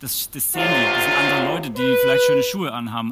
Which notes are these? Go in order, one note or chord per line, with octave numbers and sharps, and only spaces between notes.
D2 A2 C3 F#3 F4
B4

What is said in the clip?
Das, das sehen wir. Das sind andere Leute, die vielleicht schöne Schuhe anhaben.